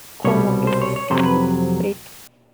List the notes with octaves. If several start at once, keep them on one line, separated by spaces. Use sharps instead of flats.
C2 B2 G3 C#5
C5
C#5
C#5
F2 C3 F#3 C5
B4